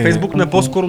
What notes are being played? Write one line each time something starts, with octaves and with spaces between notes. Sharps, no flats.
E3
D3
C3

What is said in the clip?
Е. Фейсбук, но е по-скоро